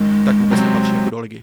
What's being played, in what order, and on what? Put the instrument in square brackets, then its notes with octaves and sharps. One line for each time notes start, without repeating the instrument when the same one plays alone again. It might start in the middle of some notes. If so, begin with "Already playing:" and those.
Already playing: [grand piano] F#2 D#3 [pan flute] G#3
[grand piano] C3 F#3 C4